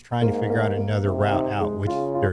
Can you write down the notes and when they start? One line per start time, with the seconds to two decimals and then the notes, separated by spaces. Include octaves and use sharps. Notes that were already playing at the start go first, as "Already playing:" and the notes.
0.22 G#2 A#3
0.50 A#3
0.78 A#3
1.05 C3 D#4
1.32 D#4
1.60 G#3
1.87 C#3 F4
2.15 F4